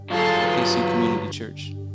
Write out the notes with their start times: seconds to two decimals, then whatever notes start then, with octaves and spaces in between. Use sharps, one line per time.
0.10 F#3 F4 G#4 A4 C6
0.46 B4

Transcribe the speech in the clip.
OKC Community Church,